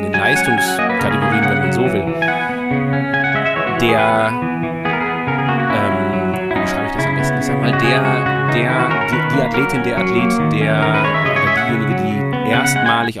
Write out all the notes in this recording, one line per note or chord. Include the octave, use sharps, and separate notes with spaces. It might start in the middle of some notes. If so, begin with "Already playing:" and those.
Already playing: G#3
F#3 G#5
G#5
C#4 F#5
G#5
F#3 G#5
F#5
A#3 D#5
B4
C#3 A#4
G#4
A#3 G#4
F#5
C#3 F#5
F#3
E3
E3
G#5
B3 F#5
B3
C#3
C#4
C#3 G#5
F#5
G#3 E5
E5
E3 C#5
F#4
E3
G#4
B3 B4
B3
E3
E3
B3 G#4
A#4
G#4
B3
C#3 A#4
G#4
A#3 F#4
F#4
C#4 E4
F#3
F#3
F#3
E4
C#4 D#4
C#4
C#3 E4
B3
C#3
G#3
F#4
C#3 G#4
G#3 F#4
C#3 F#4
E3 D#4
D#3 E4
F#4
C#4 A#4
A#4
D#3 B4
A#3
F#3 A#4
C#4
F#3
A#3
D#3
C#4
D#3 A#4
B4
G#3 C#5
E5
C#3 D#5
C#5
C#4 E5
F#5
C#3
F#3
C#3
B3
C#3 F#5
F#5
G#3 F#5
G#5